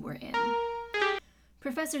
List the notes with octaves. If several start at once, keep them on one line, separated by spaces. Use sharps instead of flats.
A#4
G#4
G4